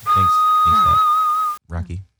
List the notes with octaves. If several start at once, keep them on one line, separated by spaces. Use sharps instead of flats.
D#6